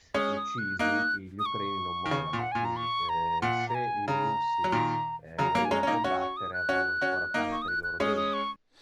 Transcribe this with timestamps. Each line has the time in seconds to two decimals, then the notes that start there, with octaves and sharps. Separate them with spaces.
0.14 G#3 C#4 D#6
0.36 D#6
0.58 F#6
0.79 A#3 D#4 F#6
1.39 D#6
1.46 C#6
2.06 D#3
2.11 C#3
2.33 A#2
2.39 F#5
2.52 A#2 G#5
2.65 A#5
2.76 C#6
3.09 A#5
3.41 A#2 F#5
3.68 A#5
3.74 G#5
4.08 C#3 A#5
4.64 F#3
4.72 A#2 D#3
5.38 C#3 F#3 A#5
5.55 F#3 A#3
5.65 G#5
5.71 G#3 C#4 A#5
5.83 C#4
5.87 A#3 D#4
6.04 C#4 F#4 C#6
6.20 C#6
6.37 D#6
6.53 F#6
6.69 C#4 F#4
7.01 C#4 F#4
7.34 A#3 D#4
7.52 C#6
7.62 D#6
7.68 F#6
7.83 F#6
8.00 G#3 C#4 D#6
8.16 D#6
8.33 C#6